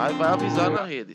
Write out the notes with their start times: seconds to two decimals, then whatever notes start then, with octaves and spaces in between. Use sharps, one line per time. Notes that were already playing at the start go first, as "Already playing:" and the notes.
Already playing: F2 D3
0.08 C4
0.24 A#2
0.39 A#2
0.55 D#3